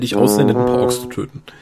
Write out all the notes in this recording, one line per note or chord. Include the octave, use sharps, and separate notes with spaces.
G#2
B2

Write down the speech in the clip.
dich aussendet, ein paar Ochs zu töten.